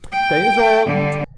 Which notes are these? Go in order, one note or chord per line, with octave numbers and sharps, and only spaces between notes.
G5
D3 G3